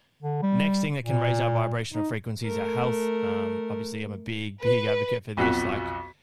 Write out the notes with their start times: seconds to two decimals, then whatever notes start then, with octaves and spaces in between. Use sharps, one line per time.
0.22 D3
0.42 G3
1.03 A#2
1.94 D#4
2.45 A3 A#4
4.62 B4
5.37 B1 F2 F#4 B6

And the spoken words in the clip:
Next thing that can raise our vibrational frequency is our health. Um, obviously, I'm a big, big advocate for this. Like,